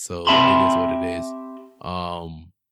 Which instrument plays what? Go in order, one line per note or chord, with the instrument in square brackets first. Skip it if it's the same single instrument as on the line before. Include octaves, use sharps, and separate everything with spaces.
[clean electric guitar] C4 G4 E5 A5 B5 C6